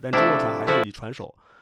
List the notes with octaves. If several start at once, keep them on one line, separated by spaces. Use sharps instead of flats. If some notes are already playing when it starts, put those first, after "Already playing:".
C3 F3 A3 D4 E4
F3 A3 E4 F#4